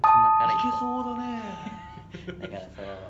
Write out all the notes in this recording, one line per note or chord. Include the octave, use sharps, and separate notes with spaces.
A5 D#6